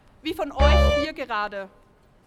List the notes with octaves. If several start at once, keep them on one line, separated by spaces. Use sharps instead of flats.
C#2 D5